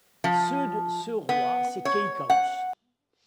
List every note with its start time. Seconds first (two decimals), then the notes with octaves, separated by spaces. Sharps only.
0.24 F3
1.29 B3
1.85 C#5
2.30 F#5